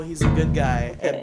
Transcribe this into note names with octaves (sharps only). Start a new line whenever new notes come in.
F1 D#2 A2 D3